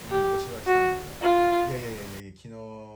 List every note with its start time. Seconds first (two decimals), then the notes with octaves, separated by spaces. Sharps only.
0.11 G4
0.67 F#4
1.22 F4